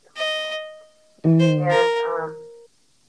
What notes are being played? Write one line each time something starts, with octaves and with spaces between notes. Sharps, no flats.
D#5
C5
A#4